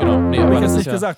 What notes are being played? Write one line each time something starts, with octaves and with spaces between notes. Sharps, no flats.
F2
F2